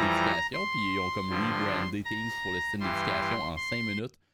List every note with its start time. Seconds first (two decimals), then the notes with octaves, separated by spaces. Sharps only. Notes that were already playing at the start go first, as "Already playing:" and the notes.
Already playing: F2 E3 G3 A#5
0.53 C6
1.30 G2 D3 F3
2.05 A#5
2.80 G2 E3 G3 C6
3.56 C6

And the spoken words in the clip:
d'éducation. Puis ils ont comme rebrandé Teams pour le système d'éducation en 5 minutes